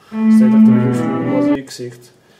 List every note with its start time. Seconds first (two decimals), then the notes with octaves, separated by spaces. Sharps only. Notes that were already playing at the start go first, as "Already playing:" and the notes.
0.12 A3
0.40 A3
0.68 B2
0.96 E3
1.25 D4